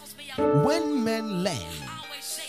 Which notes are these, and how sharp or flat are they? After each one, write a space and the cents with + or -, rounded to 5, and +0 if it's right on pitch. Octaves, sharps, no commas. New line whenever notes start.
D4 +0 A4 -10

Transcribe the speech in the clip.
When men learn